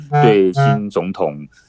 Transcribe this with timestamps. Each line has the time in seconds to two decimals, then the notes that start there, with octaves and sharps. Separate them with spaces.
0.13 D3
0.57 C#3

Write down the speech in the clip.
对新总统